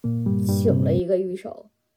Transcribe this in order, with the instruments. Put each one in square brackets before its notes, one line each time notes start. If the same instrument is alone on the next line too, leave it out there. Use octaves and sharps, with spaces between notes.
[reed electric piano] A#2 A#3
G2 G3
G2 G3
C3 C4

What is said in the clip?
请了一个玉手，